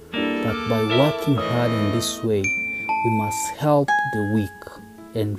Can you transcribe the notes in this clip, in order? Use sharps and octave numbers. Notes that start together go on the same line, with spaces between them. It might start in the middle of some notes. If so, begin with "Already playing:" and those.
G3 A#3 D4 E4 A4
A5 D6 F6
E4 A4 A#4 E5
E3 A3 C#5 D#5 D#6
D7
A5
G#5